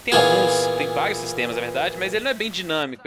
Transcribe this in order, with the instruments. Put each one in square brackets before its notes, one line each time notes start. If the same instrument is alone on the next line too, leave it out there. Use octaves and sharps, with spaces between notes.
[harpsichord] A#2 E3 B3 E4 F4 G#4